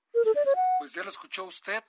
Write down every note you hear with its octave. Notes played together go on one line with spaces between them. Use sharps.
A#4
A4
D5
C#5
F#5